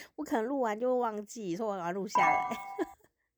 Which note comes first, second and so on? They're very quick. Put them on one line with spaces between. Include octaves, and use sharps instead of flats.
B5 G5 D6 F#5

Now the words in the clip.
我可能录完就会忘记，说我要录下来，